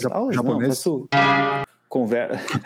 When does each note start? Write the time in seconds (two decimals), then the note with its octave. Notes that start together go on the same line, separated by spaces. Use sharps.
1.12 C#3
1.17 G3
1.22 G#3